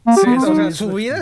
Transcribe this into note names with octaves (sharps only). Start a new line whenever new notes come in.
A#3
G4
B3
C4
D#4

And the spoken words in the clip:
Sí, Eso o sea, su vida explica.